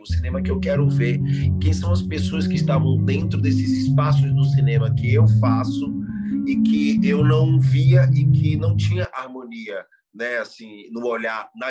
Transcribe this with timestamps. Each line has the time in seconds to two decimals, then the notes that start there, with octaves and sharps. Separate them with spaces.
0.09 E2
0.32 F#3
0.54 F#3
0.76 C#3
0.98 F#3
1.21 C#3
1.42 F#2
1.65 F#2
1.88 F#2
2.09 F#3
2.32 F#3
2.54 D#3
2.76 G#2
2.98 F#3
3.21 G#2
3.43 C4
3.65 C4
3.87 C#3
4.10 C#3
4.32 C#3
4.54 C#3
4.76 A2
4.98 A2
5.20 G#3
5.43 C4
5.65 C#4
5.87 G#3
6.09 G#3
6.31 C#4
6.54 A3
6.76 A3
6.97 F#3
7.20 C3
7.42 C3
7.64 C3
7.87 C3
8.09 D#3
8.31 G#2
8.54 G#2
8.75 G#2